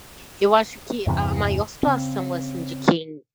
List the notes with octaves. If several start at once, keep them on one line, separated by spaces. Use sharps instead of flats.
E2 G2 C3 E3
C#3 C4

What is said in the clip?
eu acho que a maior situação assim de quem